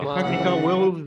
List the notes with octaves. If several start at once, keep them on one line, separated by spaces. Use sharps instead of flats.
C#2 C#3 E3 F3 F#5